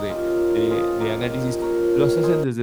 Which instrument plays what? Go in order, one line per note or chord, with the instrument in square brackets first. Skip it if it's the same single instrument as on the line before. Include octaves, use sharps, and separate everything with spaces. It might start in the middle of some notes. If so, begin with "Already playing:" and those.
Already playing: [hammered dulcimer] D#4 G4
A#2 C#4 F4
F3
A#2
F3
A#2 F4 G#4
F3
G#2 G4 A#4
D#3
A#2
F3
A#2 A#4 C#5
F3
G2
D#3
G#4 C5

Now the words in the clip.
de, de análisis los hacen desde